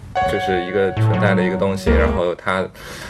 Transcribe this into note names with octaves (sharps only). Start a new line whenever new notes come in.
C#5 F#5
A2
F#3
C#2 A#3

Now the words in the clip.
就是一个存在的一个东西，然后它